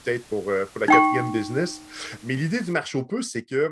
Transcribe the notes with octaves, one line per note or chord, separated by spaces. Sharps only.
D#4 G5 C#6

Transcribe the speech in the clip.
peut-être pour, pour la quatrième business. Mais l'idée du marché aux puces, c'est